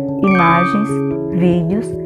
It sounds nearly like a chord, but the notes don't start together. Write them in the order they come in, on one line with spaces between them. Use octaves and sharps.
D6 D7 C#7 G6 D#6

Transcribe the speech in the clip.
imagens, vídeos